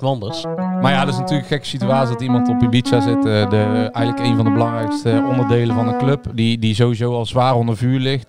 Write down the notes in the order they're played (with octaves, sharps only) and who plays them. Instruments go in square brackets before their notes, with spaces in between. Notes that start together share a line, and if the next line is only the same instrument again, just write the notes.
[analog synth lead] E3
E3
F#3
G3
A#3
B3
C#4
B3
C#4
C#4
D4
C#4
B3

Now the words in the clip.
Manders. Maar ja, dat is natuurlijk een gekke situatie dat iemand op Ibiza zit. eh, de, eigenlijk een van de belangrijkste onderdelen van een club. Die, die sowieso al zwaar onder vuur ligt.